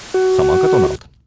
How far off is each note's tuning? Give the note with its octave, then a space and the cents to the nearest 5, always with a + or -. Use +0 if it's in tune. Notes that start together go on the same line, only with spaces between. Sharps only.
F#4 +20